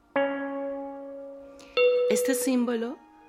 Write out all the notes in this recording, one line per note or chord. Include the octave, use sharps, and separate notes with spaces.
C#4
B4